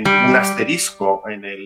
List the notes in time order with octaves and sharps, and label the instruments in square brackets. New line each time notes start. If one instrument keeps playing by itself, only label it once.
[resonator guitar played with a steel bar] G3